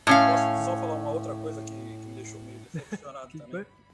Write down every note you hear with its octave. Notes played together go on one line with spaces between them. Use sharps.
A2 C#4 F5